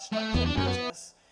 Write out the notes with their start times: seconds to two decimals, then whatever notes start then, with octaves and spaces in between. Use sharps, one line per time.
0.13 A3
0.34 E2 B3
0.46 D4
0.57 F#2 C#4
0.67 B3